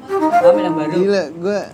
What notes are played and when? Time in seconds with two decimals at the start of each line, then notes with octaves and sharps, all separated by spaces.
0.09 G4
0.20 D#4
0.31 F5
0.42 C5
0.53 D#4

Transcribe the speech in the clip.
Oh, ambil yang baru. gila gue